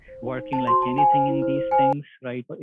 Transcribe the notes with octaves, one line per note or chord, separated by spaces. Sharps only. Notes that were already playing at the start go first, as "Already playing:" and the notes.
C5
D#4
C5
C5 A5
F#4 C6
C5 A5
C5 G#5
C5
E4
C5
C5
C5 G#5